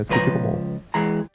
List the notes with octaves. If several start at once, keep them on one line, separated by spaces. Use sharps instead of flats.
C#2 F3 B4 D#5 A#5
E2 E3 G#3 A#5